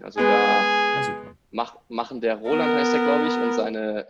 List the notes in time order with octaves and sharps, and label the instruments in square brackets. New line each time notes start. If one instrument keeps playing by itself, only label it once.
[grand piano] G#3 B3 [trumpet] G#4
[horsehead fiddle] B3 A#4